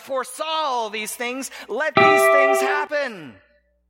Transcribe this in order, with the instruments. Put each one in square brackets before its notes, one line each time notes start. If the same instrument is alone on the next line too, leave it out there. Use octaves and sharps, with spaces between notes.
[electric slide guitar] G4 [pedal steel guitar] E5